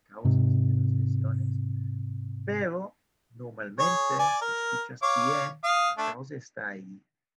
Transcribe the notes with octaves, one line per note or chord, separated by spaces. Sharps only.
G#2 C3
G#4 C#5
D5 G#5
A#4
C#5 F5 D6
F5 D#6
A3 D4